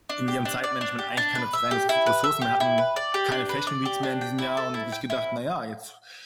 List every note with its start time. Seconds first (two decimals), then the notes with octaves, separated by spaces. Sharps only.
0.09 D4
0.28 G4
0.45 D4
0.64 D5
0.81 D4
0.99 G4
1.17 D4
1.35 B4
1.53 E5
1.71 G4
1.89 E4
2.06 B4
2.24 E5
2.41 G4
2.60 E4
2.78 B4
2.96 D5
3.14 G4
3.32 D4
3.49 B4
3.67 D5
3.86 G4
4.03 D4
4.21 G5
4.39 E4
4.57 A4
4.74 E4
4.92 G5
5.10 E4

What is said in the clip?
in ihrem Zeitmanagement eigentlich keine freien Ressourcen mehr hatten, keine Fashion Weeks mehr in diesem Jahr und ich gedacht, na ja, jetzt